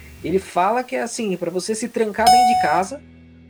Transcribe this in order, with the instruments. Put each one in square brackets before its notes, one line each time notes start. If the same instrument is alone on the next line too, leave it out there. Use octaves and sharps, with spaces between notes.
[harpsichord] F#5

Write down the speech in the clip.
ele fala que é assim, para você se trancar dentro de casa,